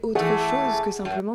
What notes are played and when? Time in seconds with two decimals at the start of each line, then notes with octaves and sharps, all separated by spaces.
0.15 E3 A3 G#4 F#5
1.05 F#2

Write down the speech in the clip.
autre chose que simplement